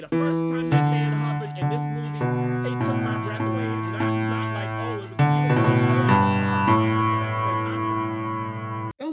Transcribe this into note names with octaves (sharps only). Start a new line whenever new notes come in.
E3
D3
D3
B2
A2
A2
A2
D3
B2
A2
B2
G2
A2